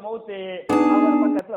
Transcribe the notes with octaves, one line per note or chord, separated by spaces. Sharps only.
B3 D4 D#4 G#4 A5